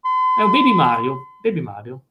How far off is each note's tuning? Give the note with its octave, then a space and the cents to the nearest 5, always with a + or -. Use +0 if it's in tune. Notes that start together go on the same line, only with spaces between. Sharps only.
C6 -45